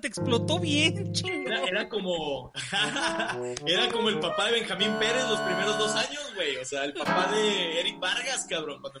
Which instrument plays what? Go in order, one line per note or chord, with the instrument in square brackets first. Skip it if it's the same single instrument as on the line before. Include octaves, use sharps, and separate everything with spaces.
[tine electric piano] G#2 D#3 F3
F#4 C7
[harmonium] D3
E4
B2
D3
F#4
A#4
D#3
D#5
[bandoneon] D3 A3 F#6
[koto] F3 G3 G#3 C#4 D#4 E4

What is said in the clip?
te explotó bien, chingón. Era, era como, era como el papá de Benjamín Pérez los primeros dos años, güey, o sea, el papá de Eric Vargas, cabrón, cuando